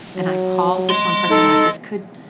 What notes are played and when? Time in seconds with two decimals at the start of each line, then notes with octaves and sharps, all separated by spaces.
0.16 F#3
0.90 D#5 C6
1.30 D#4 A4